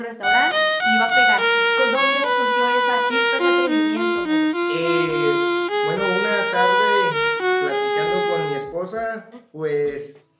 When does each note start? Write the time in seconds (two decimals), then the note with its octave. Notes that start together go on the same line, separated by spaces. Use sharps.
0.24 F#5
0.53 D#5
0.83 F#5
1.11 F#5
1.40 A#4
1.97 C#5
2.26 B4
3.12 A#4
3.41 F4
3.69 D#4
3.99 F4
4.27 D#4
4.55 F4
4.84 F4
5.12 F4
5.71 G#4
5.99 A#4
6.56 B4
7.14 A#4
7.42 F#4
7.72 G#4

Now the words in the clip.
restaurante y va a pegar? ¿Dónde surgió esa chispa, ese atrevimiento, vaya? Eh, bueno, una tarde platicando con mi esposa, pues